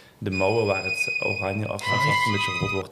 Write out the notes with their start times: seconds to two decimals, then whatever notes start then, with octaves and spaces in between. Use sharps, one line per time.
0.32 D#7
1.81 B5 C6
2.31 D#6